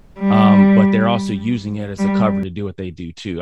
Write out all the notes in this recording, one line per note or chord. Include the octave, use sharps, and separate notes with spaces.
G3
G3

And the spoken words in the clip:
um, but they're also using it as a cover to do what they do too.